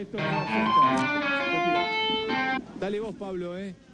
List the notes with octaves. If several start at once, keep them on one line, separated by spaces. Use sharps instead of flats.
D#3
A5
A2
C6
C3
D4
C#4
F4
A4
C4